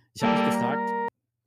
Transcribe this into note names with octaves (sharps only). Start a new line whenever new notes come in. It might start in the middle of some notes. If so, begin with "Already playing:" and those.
G3 A#3 A4
A4
A#4
A#4